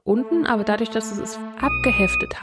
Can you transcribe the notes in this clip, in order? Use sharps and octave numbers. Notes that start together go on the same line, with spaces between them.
A3
B1 D#6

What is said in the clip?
unten, aber dadurch, dass du es abgeheftet